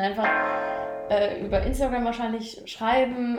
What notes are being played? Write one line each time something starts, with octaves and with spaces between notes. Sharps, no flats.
A2 D#3 C4 F4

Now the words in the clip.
Einfach äh, über Instagram wahrscheinlich schreiben.